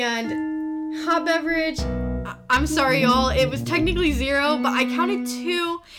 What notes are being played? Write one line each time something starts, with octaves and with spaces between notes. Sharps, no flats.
D#4
B1 A#4 B4 E5
C#2
D#4
D#3
A#3
B1
D2
D3
A#2
B2
G1
C2
B3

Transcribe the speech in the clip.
And hot beverage, I- I'm sorry, y'all. It was technically zero, but I counted two